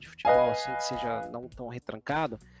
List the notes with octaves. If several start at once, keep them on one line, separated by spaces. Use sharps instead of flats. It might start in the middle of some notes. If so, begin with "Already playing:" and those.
B4 D#5 F5 G#5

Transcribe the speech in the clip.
de futebol assim que seja não tão retrancado,